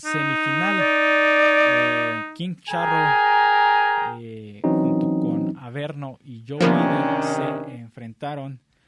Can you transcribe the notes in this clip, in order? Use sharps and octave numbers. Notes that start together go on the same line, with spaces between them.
D#4
D5
G#4 A#4 G5 G#5 A#5
E3 F#3 C4 C#4 D#4
C3 D#3 F3 A#3 B3 C#4 D4